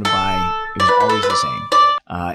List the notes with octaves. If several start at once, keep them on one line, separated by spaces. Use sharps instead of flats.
A4
D5
B4
B4
A4
B4
D5
D5